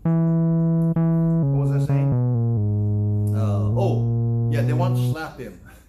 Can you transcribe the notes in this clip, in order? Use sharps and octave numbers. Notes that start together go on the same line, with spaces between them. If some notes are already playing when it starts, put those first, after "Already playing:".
E3
E3
C#3
C#3
B2
A#2
G#2
A#2
B2